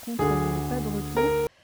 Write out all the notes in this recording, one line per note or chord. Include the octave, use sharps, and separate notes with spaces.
D2 D3 G#4
A#4